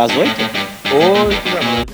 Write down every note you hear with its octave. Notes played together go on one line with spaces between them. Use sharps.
G2
A2
A2
G2
G2
A2
A#2
G2
G2
A#2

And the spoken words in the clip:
Às oito? Oito da noite.